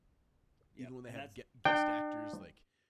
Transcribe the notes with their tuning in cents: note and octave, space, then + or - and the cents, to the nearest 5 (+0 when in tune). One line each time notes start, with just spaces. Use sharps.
D4 +40 G5 -5